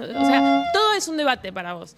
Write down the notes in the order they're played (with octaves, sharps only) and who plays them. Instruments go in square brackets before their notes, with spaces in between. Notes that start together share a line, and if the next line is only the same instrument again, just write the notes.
[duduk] C#4 [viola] F5